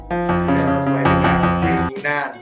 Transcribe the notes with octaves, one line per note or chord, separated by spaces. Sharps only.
F3
F2
C#3
C#3
C#3
F2
F2
F2
E2